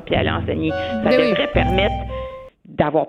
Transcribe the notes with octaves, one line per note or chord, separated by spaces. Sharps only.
F2 A2
C#5 F#5
D5
B1 G#2 B3 G5
C5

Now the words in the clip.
puis aller enseigner. Ça ben devrait permettre d'avoir